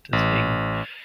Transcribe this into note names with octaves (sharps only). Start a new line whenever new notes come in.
A1